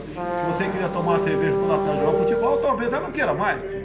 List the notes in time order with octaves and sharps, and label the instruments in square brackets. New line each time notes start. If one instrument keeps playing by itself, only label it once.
[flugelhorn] F3
G3
[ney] G4
[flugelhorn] G3 [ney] A#4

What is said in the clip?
Se você queria tomar cerveja toda tarde jogar futebol, talvez ela não queira mais.